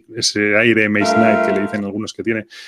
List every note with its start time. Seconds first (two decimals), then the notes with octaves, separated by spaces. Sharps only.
1.02 G2 A3 F4 A#4 E5 F5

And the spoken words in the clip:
aire Maze Knight que le dicen algunos que tiene,